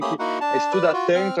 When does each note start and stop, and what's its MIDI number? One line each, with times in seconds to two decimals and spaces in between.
0.01 0.13 57
0.01 0.13 58
0.01 0.13 61
0.01 0.13 67
0.01 0.13 83
0.01 0.13 87
0.19 0.39 58
0.19 0.39 63
0.19 0.39 64
0.19 0.39 66
0.19 0.39 78
0.41 0.72 62
0.41 0.72 81
0.72 0.92 71
0.72 0.92 74
0.93 1.07 65
0.93 1.07 66
1.15 1.35 60
1.15 1.35 89